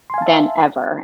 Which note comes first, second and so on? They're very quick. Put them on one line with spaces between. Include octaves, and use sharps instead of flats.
C6 G#5 F5 A5 E5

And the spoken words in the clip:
than ever.